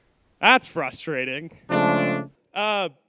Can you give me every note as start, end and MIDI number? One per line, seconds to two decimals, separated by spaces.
1.71 2.22 49
1.71 2.22 53
1.71 2.22 56
1.71 2.22 57
1.71 2.22 62